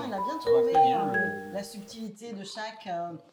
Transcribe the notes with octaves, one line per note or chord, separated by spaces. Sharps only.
B5
A#4
G5
G#6